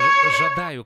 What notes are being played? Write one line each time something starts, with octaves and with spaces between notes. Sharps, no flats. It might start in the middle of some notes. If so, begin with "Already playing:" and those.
Already playing: C#5